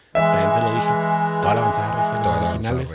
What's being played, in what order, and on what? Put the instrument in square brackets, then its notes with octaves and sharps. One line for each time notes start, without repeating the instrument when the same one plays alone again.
[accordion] E3 G#3 [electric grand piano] E5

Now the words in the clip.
También se lo dije. Toda la avanzada regia, los Toda la avanzada originales.